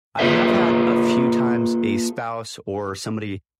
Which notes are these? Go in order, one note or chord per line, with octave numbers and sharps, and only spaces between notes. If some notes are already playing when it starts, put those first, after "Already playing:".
A#3 F4 G#4 A4 B4 E5